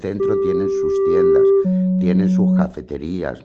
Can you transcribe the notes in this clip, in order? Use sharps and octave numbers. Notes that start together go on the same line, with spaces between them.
G4
F#3